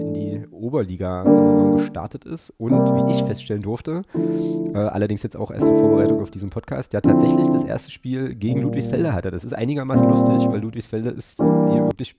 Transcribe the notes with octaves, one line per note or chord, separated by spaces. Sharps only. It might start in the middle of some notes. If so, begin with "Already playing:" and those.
Already playing: E3 A3 D4
D3 G3 A#3 D4
C3 G3 A#3
D3 F3 A3 E4
D3 A3 E4
D3 F3 C4 E4
A#2 G3 A#3
A#2 G3 C4
E3 G3 A#3 D4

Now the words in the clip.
in die Oberliga-Saison gestartet ist und wie ich feststellen durfte, äh, allerdings jetzt auch erst eine Vorbereitung auf diesen Podcast, ja tatsächlich das erste Spiel gegen Ludwigsfelde hatte. Das ist einigermaßen lustig, weil Ludwigsfelde ist hier wirklich